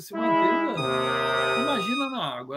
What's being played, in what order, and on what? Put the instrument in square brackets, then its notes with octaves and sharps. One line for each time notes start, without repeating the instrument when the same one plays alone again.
[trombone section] G#3 E4
[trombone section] D#2 C3 [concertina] D#6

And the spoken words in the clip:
se manter andando. Imagina na água.